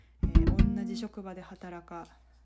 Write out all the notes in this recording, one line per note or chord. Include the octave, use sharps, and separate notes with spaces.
C#4
E4
C4
A#3